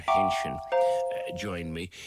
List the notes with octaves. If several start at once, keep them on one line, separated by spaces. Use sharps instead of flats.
E5 F#5 G5 A#5 C#6 D6
C5 F5 A#5